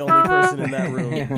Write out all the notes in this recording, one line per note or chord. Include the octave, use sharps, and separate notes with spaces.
E4
F#4